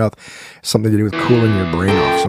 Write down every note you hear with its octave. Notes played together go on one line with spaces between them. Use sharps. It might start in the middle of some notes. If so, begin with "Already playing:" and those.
E2 E3
F#2 A#2 A4 A#4 G5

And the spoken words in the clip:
mouth, something to do with cooling your brain off. So